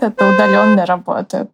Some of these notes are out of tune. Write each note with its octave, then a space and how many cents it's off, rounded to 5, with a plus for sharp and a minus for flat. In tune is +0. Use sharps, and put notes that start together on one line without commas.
C5 -20